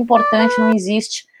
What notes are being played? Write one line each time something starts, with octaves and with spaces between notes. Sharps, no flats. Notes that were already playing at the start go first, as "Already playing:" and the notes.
D5
B4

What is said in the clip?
importante, não existe